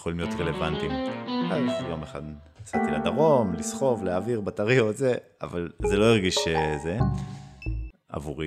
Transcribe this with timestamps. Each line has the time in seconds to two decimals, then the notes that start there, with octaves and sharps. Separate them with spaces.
0.23 A2
0.38 D3
0.54 F#3
0.73 G#3
0.89 C4
1.07 A#2
1.28 B3
1.41 F3
1.55 B2
1.68 E5
1.80 C3
2.73 A3 A#3 G4 F#5 G5 B6
5.80 A1 G#4
6.36 G#4 C#5 D5 A#5
6.55 G5 G#5 A#5
6.99 C2 A2 C#3 F#3 G3 F#5
7.62 A1 E7